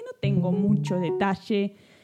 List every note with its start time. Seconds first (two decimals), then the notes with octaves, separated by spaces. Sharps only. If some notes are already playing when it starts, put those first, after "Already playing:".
0.24 C#3
0.37 F3
0.52 G#4
0.68 D3
0.87 A#5
1.09 F#4